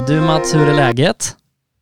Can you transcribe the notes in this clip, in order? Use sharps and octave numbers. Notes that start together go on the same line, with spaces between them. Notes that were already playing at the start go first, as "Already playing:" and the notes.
Already playing: C4
C5
F4
A#4
F4
A#4